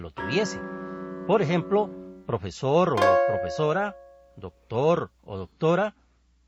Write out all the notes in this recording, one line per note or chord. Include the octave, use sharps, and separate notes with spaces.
F#2 E3 G3 A#5 G#6
F4 C#5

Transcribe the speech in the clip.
lo tuviese. Por ejemplo, profesor o profesora, doctor o doctora.